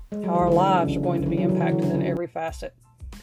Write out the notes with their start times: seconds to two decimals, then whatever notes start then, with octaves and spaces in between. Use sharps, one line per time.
0.12 G#3
0.24 F#3
0.35 E3
0.47 D3
0.58 D3
0.81 C#3
1.03 C#3
1.14 D3
1.26 E3
1.37 F#3
1.49 F#3
1.60 E3
1.71 D3
1.83 C#3
1.95 D3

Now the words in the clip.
how our lives are going to be impacted in every facet.